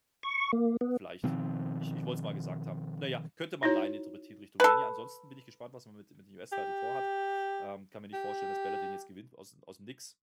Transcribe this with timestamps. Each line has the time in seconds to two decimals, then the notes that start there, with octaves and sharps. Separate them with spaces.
0.23 C#6
0.53 A#3
0.81 B3
1.23 B2 D#3 F3 C4
3.63 D#4 E4 F#4 C#5
4.60 A4 B4
6.52 G4
8.13 G4